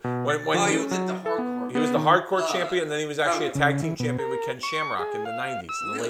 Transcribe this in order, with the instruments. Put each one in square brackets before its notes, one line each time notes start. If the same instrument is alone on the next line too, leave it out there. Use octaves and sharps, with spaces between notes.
[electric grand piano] B2
A6
F3
C#4
F#3
A4
B3
B3
D#3
[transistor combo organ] F4
C#3
E3
B2
A#4
C#6
G#4
F5
E6